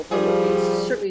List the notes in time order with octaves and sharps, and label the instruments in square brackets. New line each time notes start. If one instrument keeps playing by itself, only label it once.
[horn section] F3 G3 [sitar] G#4